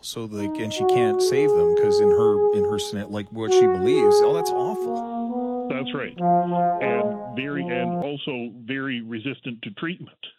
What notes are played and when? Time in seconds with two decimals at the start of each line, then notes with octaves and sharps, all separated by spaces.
0.35 D#4
0.78 F#4
1.24 G#4
3.48 F#4
3.93 G#4
4.38 F#4
4.83 A#3
5.28 B3
6.18 F3
6.48 F3
6.77 G#3
7.52 F3